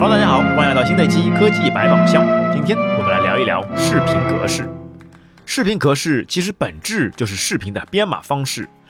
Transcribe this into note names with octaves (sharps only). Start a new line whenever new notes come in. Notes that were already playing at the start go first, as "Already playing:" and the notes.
Already playing: F2 C#3 F3 G#3
F5
A2 F3 G#3
F5
A#2 F3 G#3 E5
B2 G3 D5
F2 C3 E3 E5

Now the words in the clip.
Hello，大家好，欢迎来到新的一期科技百宝箱。今天我们来聊一聊视频格式。视频格式其实本质就是视频的编码方式，